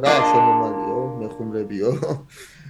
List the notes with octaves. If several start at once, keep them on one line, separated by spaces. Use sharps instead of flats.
A#3 D4 F4 G#4 D#5 A5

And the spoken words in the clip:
რა შონომალიო მეხუმრებიო?